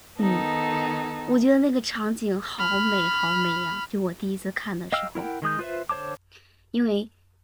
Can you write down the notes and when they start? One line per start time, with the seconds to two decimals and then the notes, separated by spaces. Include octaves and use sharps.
0.17 D#3 B3 D#4 A4
2.59 B5 F6
4.92 D#5 F5 G5 E6 F6
5.15 E4 A#4 F#5 G5
5.42 D#3 G#3 D#6 G6
5.59 F4 B4 C5 E5
5.89 D3 C5 C#5 A5 D6